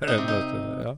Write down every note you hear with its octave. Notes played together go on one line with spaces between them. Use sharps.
D#4
C3
D#4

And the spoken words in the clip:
Ja.